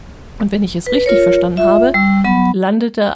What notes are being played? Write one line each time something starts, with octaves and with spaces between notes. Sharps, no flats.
B4
F4 A#4 C#5
F4 E5
G3 E6
F#3 B3 B5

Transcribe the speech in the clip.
Und wenn ich es richtig verstanden habe, landete